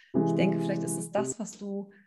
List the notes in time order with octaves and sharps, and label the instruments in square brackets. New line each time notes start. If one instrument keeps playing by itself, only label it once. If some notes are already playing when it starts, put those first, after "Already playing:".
[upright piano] C3 E3 G#3
C3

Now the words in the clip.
ich denke, vielleicht ist es das, was du